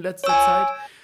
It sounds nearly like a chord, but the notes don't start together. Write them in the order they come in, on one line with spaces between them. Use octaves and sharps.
C#5 E6 G#5